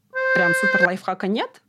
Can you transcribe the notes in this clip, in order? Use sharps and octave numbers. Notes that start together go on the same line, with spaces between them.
C5